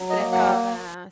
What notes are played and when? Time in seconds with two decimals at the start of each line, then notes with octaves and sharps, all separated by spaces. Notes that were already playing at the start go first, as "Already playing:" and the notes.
Already playing: F#3
0.10 D#5
0.17 A#3
0.32 F#5